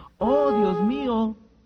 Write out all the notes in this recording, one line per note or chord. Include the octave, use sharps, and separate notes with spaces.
G#4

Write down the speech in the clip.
oh, Dios mío,